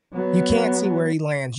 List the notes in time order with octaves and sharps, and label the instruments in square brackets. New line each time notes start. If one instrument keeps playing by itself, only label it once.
[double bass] F#3 B3